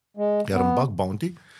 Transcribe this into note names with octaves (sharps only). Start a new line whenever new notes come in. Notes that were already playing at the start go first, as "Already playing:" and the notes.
G#3
B3